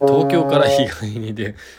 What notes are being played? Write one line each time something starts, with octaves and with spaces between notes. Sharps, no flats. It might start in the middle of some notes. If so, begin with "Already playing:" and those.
C#3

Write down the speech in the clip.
東京から日帰りで、